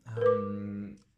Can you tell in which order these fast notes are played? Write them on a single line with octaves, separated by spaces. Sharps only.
A#4 B4 D6